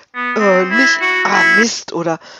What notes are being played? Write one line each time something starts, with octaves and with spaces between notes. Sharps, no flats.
B3
C4
E4
F#4
E4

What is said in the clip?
äh, nicht ah Mist oder